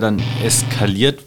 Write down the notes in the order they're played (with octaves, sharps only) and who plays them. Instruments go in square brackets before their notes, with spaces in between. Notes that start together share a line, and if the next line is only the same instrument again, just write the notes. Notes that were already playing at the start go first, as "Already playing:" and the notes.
[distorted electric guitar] A#2 C#3